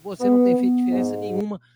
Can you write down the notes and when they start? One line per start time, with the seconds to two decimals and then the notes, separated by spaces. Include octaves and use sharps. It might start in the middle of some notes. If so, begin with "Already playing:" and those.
0.20 B3
0.56 B3
0.90 G#2